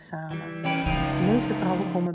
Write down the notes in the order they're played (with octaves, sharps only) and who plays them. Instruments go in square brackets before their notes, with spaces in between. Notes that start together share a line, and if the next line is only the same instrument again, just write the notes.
[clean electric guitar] E3 G3
[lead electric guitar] D#3 G5 [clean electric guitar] E3 C#4 B4
[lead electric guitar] C#2 F3 [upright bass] C#3 [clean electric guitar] D#4